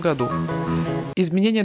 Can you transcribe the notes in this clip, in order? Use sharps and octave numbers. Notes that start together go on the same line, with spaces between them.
D#5
E2 C#5
C#3 E3 B4
E2
C#3 E3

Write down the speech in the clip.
году Изменения